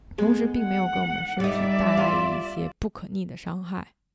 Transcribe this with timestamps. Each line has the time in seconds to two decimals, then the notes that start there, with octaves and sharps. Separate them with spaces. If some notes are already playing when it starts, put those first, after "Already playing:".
0.18 G#3 B3
0.58 F#5
1.40 G3 D#4 D5 E5
1.97 F4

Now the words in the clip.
同时，并没有给我们身体带来一些不可逆的伤害，